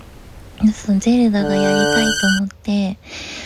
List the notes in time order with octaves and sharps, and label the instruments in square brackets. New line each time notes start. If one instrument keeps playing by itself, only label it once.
[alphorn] D3 [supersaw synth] F#6 G6